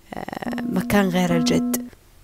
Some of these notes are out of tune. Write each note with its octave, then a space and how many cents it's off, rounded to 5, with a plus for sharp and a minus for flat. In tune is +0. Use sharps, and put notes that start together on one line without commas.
B3 -45
B3 -20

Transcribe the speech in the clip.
مكان غير الجد.